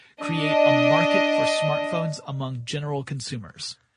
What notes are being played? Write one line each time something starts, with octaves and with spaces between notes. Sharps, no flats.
D4 D#5